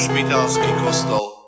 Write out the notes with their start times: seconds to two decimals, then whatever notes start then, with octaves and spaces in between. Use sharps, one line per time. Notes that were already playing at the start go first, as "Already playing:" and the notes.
Already playing: C#2 C3 E3
0.09 G#4
0.35 A4
0.55 A4
0.61 C#2 C3 E3 G#4
0.87 E4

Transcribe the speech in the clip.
špitalský kostol.